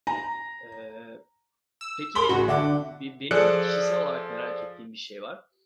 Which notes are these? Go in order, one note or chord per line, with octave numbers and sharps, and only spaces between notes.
A#5
E6
A#4 B5 C6 G7
A1 C#3 F#4
D3 E5 F#5 D6
F3 G#4 A4 D5 F#6 C#7